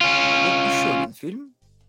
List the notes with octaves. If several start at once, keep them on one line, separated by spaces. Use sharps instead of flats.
C#4 F4